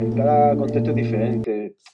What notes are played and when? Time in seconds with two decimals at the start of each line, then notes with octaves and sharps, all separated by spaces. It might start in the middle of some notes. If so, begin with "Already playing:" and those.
Already playing: A#2 A3
0.12 A#2
0.33 A3
0.53 D4
0.74 A#2
0.93 A#2
1.14 A3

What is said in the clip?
cada contexto es diferente.